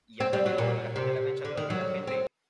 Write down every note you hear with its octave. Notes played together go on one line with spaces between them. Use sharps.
C4
G3
F#3
A#2
C3
D3
D#3
F#3
C4